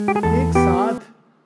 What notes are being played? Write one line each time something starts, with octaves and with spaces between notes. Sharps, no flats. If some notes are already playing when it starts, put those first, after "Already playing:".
Already playing: G#3
G4
G#4
E2 A4
B3 G4